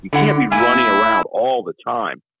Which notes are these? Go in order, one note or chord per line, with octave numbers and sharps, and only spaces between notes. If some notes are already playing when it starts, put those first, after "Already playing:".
D3 E4 F#5
A#3 E4 G#5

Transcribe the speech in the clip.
You can't be running around all the time.